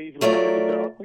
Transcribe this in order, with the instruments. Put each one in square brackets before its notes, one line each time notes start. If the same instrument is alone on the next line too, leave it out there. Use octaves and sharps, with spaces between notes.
[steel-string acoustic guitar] F#3 A3 F4 A#4 D5